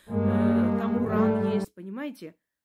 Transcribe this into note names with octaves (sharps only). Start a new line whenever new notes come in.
G2 G#3 A#3
G#2 G3 A3